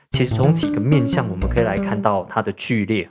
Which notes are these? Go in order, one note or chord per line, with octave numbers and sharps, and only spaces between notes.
C3
A2
E3
D4
C#4
F3
A#1
F3
G3